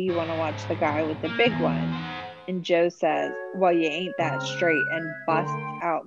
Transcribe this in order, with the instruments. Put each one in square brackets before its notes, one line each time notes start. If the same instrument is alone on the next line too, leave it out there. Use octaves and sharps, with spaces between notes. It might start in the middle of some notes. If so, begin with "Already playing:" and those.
[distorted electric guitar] G#2 C#5
B1 G#2
A#3
E2
C5 F#5
[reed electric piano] F#4 A4 [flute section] C#5
[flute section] C#5
[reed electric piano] C#3 G#3 C4 [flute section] A#5 F6
[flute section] F#6
E5 G#6
[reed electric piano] D3 A3 A#4 [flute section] G5 C6